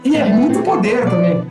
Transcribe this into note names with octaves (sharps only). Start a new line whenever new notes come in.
A2 B3
A3
E3
B3
A2 C4
E3 A4
E2 C5
B2 D5
E2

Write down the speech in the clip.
E é muito poder também.